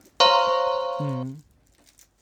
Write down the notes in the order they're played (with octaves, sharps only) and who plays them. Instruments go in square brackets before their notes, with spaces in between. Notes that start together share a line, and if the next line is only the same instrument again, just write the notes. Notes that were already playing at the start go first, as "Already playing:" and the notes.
[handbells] C5 C#5 F5 A#5 C6 C#6